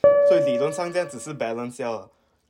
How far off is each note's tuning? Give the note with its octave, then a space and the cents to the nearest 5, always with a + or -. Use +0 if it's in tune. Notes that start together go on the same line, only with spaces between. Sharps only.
D5 -45